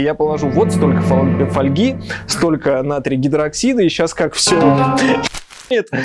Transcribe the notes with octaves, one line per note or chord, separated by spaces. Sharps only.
E2 G2 F3 F#3 A3
G#3 G#4
C#3
C4
A#4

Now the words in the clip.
Я положу вот столько фол- фольги, столько натрия гидроксида, и сейчас как все нет,